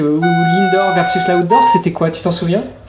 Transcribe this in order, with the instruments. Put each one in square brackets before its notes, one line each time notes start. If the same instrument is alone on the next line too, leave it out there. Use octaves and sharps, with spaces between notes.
[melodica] F#5
[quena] A#5